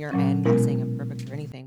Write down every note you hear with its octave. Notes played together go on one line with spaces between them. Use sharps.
A#2 F#3 C#4
B2 G#3 B3 E4 A#4